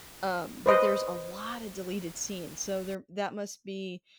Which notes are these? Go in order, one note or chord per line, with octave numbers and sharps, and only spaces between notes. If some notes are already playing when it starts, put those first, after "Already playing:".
B4 C5 D#5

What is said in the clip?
um, that there's a lot of deleted scenes. So there that must be,